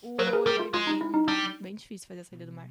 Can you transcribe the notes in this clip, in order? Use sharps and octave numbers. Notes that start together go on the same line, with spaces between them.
F#3 A#4 C5
B4
G#4 A#4
G3 G#4 A#4
F4
G#3 F4
D#4
E4
D#4
G3 D4